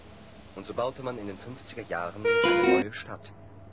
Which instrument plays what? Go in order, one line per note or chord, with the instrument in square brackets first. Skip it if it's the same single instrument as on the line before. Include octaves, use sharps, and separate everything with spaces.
[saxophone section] A#4
[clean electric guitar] F4 B4
C4 F#4